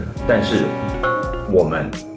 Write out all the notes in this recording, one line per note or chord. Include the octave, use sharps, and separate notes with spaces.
B2 G3 C#4
C5 C#6 E6